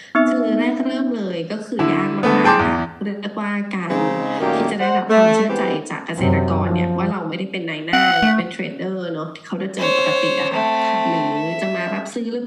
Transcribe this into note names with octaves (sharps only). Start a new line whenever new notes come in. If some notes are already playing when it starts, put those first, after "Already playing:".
B3 C4 D#4 E5
D3 E4
D3 A3 B3
G#4 G5 A5 C6 D6
E2
C#3 G#3 C4 D#4
F#2 A#2 D#3 A3 A#3 G4
C5 F#5
A3
E3 B3 C4 G4
F#2 C3
F3
C4 F#5
A3
C5 C#5
A3 C4
E5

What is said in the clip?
คือแรกเริ่มเลยก็คือยากมากๆค่ะเรียกว่าการที่จะได้รับความเชื่อใจจากเกษตรกรเนี่ยว่าเราไม่ได้เป็นนายหน้าหรือเป็นเทรดเดอร์เนาะที่เขาจะเจอปกติอะค่ะหรือจะมารับซื้อ